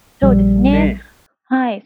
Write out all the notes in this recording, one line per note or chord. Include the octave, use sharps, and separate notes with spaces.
A#1 G3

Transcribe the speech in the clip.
そうですん。ね。はい。